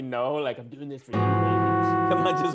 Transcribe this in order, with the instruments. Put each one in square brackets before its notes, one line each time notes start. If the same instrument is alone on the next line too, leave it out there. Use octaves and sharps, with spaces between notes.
[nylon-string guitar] G#2 E3 F3 [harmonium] F#4